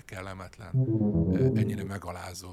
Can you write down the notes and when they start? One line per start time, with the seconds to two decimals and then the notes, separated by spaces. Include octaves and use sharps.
0.74 C3
0.87 A2
1.00 G#2
1.13 E2
1.26 F#2
1.39 C3
1.53 A2